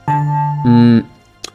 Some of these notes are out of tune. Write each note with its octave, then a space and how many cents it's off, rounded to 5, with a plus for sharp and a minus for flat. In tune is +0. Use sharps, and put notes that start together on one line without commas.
D3 +5 A5 -5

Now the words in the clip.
Mm,